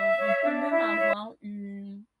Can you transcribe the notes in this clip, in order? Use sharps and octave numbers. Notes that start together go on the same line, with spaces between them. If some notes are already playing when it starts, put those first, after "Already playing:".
Already playing: E5
C#5
D4
E4 E5
C#5